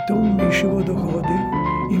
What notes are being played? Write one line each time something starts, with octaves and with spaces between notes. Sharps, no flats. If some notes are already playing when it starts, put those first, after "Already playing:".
Already playing: F5
D2 C3 F3
C2 C3 F3 D5
C2 C3 E3
A1 G2 D3 F3
C2 B2 A5
D2 D3 F3 B5
C6
B2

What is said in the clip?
to umniejszyło dochody i